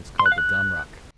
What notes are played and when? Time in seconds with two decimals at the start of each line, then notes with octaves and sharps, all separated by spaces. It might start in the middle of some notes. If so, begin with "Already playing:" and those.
0.19 C6
0.26 F#6
0.32 F5
0.38 F#6